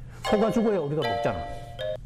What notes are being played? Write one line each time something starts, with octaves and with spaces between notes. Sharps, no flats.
C5 D#5 G5 C6
A#4 D5 F5 A5
C5 D#5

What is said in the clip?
소가 죽어야 우리가 먹잖아.